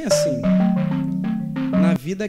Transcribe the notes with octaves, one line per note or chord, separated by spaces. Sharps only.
D#3 D5
C4
F#3
A3
D#3
C4
F#3
A3
D#3
C4
F#3